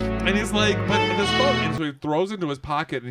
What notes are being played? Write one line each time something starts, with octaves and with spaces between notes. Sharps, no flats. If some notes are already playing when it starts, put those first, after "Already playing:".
Already playing: A1 A2 F#3 A3
G#2 D#3 F#3
A4
E2 B2 A3 F#4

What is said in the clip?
And he's like, "But this phone," and so he throws it into his pocket, and